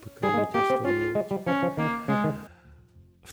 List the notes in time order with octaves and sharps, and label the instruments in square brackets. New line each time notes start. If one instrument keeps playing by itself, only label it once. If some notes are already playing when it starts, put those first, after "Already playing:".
[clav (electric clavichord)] G3 [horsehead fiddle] G#4
[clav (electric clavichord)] A#3
G#3
[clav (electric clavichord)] A#3 [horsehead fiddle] G4
[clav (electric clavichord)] C4
[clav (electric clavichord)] C#4 [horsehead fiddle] F4
[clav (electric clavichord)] G#3
G3
[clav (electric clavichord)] F3 [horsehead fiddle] C#4
[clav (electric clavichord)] F3
[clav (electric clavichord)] D#3 [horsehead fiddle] A#3
[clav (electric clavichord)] C#3 [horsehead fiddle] G#3
[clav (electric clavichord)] D#3